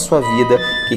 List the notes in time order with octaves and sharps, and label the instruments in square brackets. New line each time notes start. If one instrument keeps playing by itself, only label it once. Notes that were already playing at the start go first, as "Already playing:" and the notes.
[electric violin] D#5 B5
A6